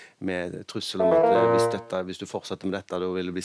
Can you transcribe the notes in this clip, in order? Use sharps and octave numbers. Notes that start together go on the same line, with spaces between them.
A3
E3
A#3
A#2